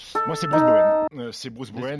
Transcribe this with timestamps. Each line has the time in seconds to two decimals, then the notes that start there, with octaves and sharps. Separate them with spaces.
0.15 A4
0.53 D#4